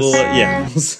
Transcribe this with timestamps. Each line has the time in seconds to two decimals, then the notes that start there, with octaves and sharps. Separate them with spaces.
0.13 D#2 C#3 F#3 C#4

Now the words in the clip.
We'll, uh, yeah,